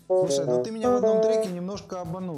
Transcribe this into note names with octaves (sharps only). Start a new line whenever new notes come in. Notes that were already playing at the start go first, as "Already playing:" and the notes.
F#3
C#3
B2
B3
A3